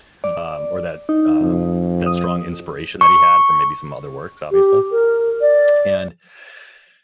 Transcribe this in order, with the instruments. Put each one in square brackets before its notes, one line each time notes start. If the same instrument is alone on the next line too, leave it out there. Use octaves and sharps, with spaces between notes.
[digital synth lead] D5
D#4
[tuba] F2
[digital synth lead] D#6
[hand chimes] C#6
[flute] G4
A#4
D5